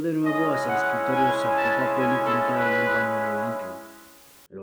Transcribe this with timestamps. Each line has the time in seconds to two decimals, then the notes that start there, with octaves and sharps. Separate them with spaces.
0.24 G#3 C#4 E4 D#5
0.67 F#5
1.11 G#5
1.54 A5
1.98 G#5
2.26 A4
2.55 B4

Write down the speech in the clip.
de nuevo hacia el escritorio, sacó papel y tinta y un pañuelo limpio. Lo